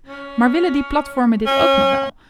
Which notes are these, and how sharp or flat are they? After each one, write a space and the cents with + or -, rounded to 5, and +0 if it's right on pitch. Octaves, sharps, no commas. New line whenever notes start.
C#4 +15
C#4 -30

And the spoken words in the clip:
maar willen die platformen dit ook nog wel?